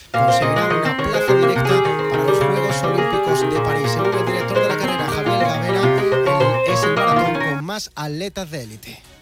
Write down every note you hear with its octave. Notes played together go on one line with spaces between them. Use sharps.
A#2 F5
C4
A#2 D#5
G#3
D#3 D#5
C4
D#3 C#5
G#3 C5
C3 C5
A#3
C3
G3 G#4
D#3
C4
D#3
G3
C#3
C4
C#3
G3
A#3 G#4
G3
C3
D#3
A#2
A#3
A#2
G3
A#4
A#2 G#4
C4 G#4
A#2 A#4
G#3 C5
D#3 A#4
C4 G#4
D#3
G#3 G4
A#2 F4
C4
C#4
A#2
G3 D#4
C3 F4
G#3 G4
C3 C5
F3 C#5
A#2 C5
C4
A#2 C#5
G#3
A#3 D#5
D#3 F4
D#3
C#4
A#3